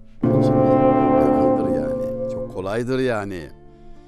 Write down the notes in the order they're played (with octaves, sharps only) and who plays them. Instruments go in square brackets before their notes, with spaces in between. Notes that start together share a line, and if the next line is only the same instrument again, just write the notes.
[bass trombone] D2 [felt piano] A#2 C#3 [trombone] C4 [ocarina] C5